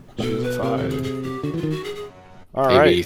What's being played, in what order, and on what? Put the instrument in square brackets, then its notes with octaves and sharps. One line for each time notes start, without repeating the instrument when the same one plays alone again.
[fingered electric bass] A#2
[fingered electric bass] B2 [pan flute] A4
[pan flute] B4
[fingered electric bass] C3 [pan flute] A#4
[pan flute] A4
G#4
G#4
G4
[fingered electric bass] D3 [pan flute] F#4
[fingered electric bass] E3 [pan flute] F4
[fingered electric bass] D#3
[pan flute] F#4
G#4
G#4